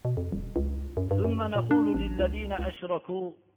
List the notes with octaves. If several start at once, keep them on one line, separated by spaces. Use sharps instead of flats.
B2
F2
D#1
C#2
F#2
G2
F#2
A#2
D4
A1
C#2
C#2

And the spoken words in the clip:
ثم نقول للذين أشركوا